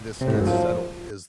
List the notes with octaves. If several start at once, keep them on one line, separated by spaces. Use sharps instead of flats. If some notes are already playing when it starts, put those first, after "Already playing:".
C3
A2
G#2
F#2
F3